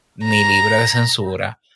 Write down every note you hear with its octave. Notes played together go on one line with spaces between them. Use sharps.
A#5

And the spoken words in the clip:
ni libre de censura,